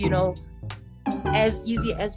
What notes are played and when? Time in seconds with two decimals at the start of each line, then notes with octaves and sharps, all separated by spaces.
0.03 E2 D3 E3 D#4 A5 C#7
0.63 G#2
1.06 G3 G#3 C4 C#4 G5
1.24 D#2 D3 F#4 G5 B5 F#6
1.77 A#1 C#3 E3 E6